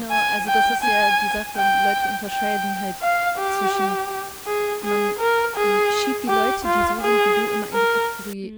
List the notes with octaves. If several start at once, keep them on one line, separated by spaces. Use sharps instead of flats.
G#5
G5
G#5
G5
G5
F5
G4
G#4
G#4
A#4
G#4
G4
F4
G#4
A#4